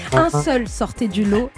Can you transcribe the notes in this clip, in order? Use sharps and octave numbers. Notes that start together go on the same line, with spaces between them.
C3
D3